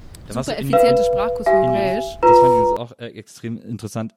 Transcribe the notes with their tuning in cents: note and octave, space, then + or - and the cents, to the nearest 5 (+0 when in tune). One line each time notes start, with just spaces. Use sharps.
B4 -5 F5 -40
G4 -25 E5 +35 G#5 +0
F4 +0 B4 +0 A#5 +0